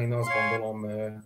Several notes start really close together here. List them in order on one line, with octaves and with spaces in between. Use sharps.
C6 F5 C#5 G#5